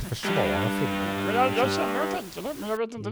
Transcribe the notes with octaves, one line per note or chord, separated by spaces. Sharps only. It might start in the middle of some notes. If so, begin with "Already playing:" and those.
G2 G3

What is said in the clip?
inte försvara filmen. Nej, Men, men jag, jag liksom, känner och tänker det, men jag vet inte Mm.